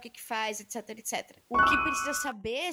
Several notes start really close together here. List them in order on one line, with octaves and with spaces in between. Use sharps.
C#6 F#6 E6 D6 D#7